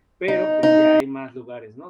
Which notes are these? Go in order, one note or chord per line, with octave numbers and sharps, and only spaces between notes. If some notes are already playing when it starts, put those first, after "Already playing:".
D#4
D#4